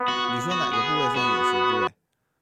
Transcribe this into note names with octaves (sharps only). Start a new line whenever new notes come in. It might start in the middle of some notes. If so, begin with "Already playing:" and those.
Already playing: B3
F#4
F#4
G#4
F#4